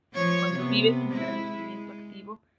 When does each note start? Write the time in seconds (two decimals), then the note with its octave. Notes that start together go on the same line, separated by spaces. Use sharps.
0.14 F3 C#5
0.54 C3 B3
1.09 G#3 E4
1.50 G#3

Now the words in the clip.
Cuando vives en agradecimiento activo,